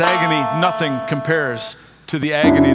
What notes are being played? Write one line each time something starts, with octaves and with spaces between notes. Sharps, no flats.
A3 A#3
F#2 D4 E4